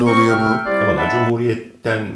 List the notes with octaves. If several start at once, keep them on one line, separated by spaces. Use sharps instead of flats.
C4 A#4 C#6
D2 C3 A3 E5 G5 F6
C3 G3 E4 F4 D5
D#4 E5 F#5 A5 B5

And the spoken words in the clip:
oluyor bu? E valla Cumhuriyet'ten